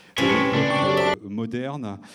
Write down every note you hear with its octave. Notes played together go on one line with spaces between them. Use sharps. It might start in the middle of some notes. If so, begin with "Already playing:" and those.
C#2 F3 G3 C4 C#4 A4 B4 C#5
C#7 E7
C#3 D4
G5 C#6
G4 A4 C#5
C5 E5 A5